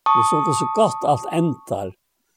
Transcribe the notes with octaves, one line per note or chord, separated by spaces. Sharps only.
A5 C#6 D#6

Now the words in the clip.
Och så hur så gott allt ändar.